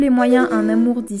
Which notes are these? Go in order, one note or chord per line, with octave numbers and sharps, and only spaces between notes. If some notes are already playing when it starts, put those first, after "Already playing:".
D5
B4
F4
E4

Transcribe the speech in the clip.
les moyens un amour dit